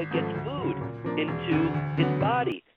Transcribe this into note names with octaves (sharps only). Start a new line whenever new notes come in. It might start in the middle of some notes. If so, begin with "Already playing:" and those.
Already playing: G#1
G#2 F3 A3
D2
C#3 F#3
A#2
F3 A#3 D4
E1
D2 D3
D2
D3 F#3 B3
C3